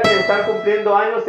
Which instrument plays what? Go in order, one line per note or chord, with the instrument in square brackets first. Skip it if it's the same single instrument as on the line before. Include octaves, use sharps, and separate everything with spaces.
[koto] E5